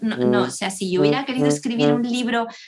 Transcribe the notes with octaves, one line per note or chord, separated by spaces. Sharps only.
B2
D3
D3
D3